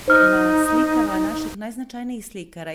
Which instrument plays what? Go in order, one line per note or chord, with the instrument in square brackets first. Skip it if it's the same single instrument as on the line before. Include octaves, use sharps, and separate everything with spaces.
[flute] D#4 [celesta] C5 F6